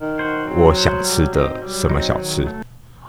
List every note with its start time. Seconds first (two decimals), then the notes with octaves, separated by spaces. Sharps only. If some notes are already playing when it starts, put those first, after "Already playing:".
Already playing: D#3
0.19 F#4 C5
0.48 F#3 C4
0.76 F#4 C5
1.04 G3
1.33 C4 D#4
1.62 F#3 G3
1.90 C4 D#4
2.18 D#3
2.47 A3